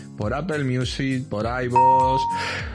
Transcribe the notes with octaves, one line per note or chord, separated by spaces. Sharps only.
A#5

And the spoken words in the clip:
por Apple Music, por iVoox,